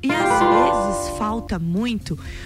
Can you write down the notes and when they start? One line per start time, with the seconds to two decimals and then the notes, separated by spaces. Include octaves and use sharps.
0.09 F4
0.20 G4
0.30 B4
0.41 F4
0.51 D4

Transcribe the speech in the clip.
E às vezes falta muito